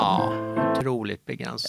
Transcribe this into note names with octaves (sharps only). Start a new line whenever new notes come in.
A2 C5
E3 A3 C4 C5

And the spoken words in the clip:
Ja, otroligt begränsat.